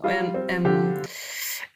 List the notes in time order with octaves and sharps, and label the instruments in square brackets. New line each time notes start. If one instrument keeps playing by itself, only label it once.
[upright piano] G3 F4
C4
D3 G4